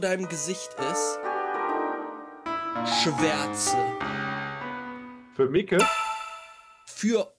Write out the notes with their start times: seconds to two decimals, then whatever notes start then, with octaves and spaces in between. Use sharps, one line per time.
0.23 B4 D#5
0.77 D4 A4 F5
1.23 B3 F#4 G4 G#5
1.54 F3 A3 A#4
1.69 D4 D#4
2.46 E4
2.75 A#2
2.92 G#5
3.18 G#2
3.67 G4
4.00 C#2
4.61 B3
5.79 E5 A5 D7